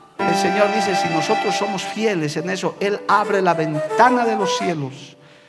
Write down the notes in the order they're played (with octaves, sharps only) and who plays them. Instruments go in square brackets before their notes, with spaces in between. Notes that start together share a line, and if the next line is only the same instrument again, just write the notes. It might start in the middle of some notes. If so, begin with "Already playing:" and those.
[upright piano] G3 [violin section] D4 E5 [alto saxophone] F4 [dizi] G5
[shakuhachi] A5
A4
E5
D#5
A4
B4
G5
B4
F5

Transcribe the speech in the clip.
el Señor dice, si nosotros somos fieles en eso, Él abre la ventana de los cielos